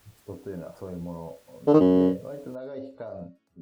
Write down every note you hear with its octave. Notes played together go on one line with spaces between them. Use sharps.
D3
D#3
F#2